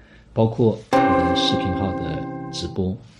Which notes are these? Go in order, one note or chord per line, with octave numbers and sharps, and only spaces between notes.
C3 E3 C#4 C5 G5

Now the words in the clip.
包括我的视频号的直播，